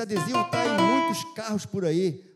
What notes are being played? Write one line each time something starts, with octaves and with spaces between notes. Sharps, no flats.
F4
F4
E4
D4
E4